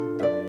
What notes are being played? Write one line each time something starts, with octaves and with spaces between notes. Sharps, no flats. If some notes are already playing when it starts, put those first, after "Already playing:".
Already playing: D4 F4 A4
E5
D5